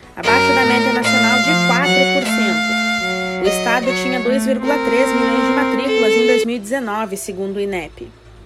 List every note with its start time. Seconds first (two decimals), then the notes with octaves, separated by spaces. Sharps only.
0.23 F#2 A#4
0.63 A2
1.03 A2 F5
1.44 F3
1.84 F#3 F#5
2.24 A3 F5
2.64 A3
3.04 F#3
3.45 D#5
3.85 F#3 C#5
4.26 A3
4.65 C4 A#4
5.85 A4